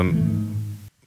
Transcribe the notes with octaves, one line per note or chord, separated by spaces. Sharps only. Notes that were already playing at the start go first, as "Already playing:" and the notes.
E3
A3
G#2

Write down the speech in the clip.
Эм,